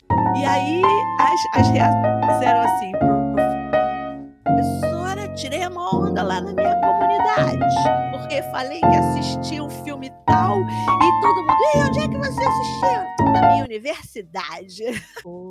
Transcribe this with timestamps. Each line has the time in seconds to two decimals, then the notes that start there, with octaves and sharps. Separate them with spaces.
0.10 A2 F#3 C4 D#4 A#5
0.18 A5
0.26 F#5 A#5
0.46 F#5 A#5
0.83 A5 C6
1.19 A5 C6
1.55 A1 A2 A3 C4 F#5 A#5
1.80 F5 A5
2.04 D#5 F#5
2.22 A5
2.28 D#5 F#5
2.46 F5 A5
2.65 F#5 A#5
2.94 D#5
3.01 C#2 C#3 A3 C#4 F5
3.37 D#5 F#5
3.73 D#5 F#5
4.46 F#1 F#2 D#3 F5
4.83 D#5
5.92 F2 D#3 F#3 A#3 F4
6.58 D#5
6.65 F5
6.82 F5 A5
7.01 F5 A5
7.19 F#5 A#5
7.37 F#1 F2 C3 D#5
7.61 F5
7.76 A5
7.85 D#5 F#5
8.82 F2 C3 D#3 A3 C4 F5 A5
10.28 A#1 A2 A3 F#5 A#5
10.88 C#6
11.01 A5 C6
11.24 A#5 C#6
11.49 A5 C6
11.74 F1 D#2 C#3 A3
12.37 A#5
12.46 A5 C6
12.82 F#5 A#5
13.19 A1 A2 A3 C#4 A#5
13.26 A5
13.34 F#5
13.42 F5 A5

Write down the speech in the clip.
E aí as, as reações eram assim, professora, tirei uma onda lá na minha comunidade. Hum. Porque falei que assisti o um filme tal e todo mundo. E onde é que você assistiu? Na minha universidade.